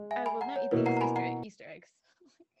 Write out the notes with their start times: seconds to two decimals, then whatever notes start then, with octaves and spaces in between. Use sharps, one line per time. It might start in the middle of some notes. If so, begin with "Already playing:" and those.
Already playing: G#3
0.11 E5 G#5
0.26 G#5 B5
0.41 F#5 A#5
0.56 C#5
0.71 B2 A#3 E4 B4
0.86 F#5 A#5
0.97 A#5
1.01 G#5 B5
1.16 F#5 A#5